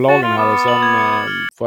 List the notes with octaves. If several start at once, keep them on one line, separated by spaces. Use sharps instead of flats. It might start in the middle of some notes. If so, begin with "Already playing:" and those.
Already playing: C#7
F#4 A6
F4 F6
B3 D6
C#7
F#7
G#6
C#7
G#6
F6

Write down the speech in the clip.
lagen här och sen eh, få